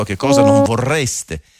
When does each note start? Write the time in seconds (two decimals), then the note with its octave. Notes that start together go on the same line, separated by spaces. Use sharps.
0.23 C#4